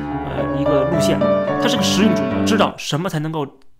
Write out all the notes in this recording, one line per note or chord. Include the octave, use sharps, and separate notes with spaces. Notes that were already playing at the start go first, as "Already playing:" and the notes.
Already playing: D2
C#3
D2 C#5
C#3 D5
G2 E5
A3 D5
D3 C#5
G2
A3
G2